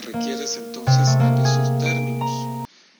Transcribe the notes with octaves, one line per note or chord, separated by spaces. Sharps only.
A#3
C3
A3
A#3
G#4
D7
A#5